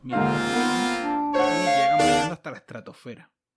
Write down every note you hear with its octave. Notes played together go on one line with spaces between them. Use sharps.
D#2 G#2 D3 A#3 C4 F4 F5
B3
D4
A3 C5 C#5 F#5
F5
E2 D#3 D4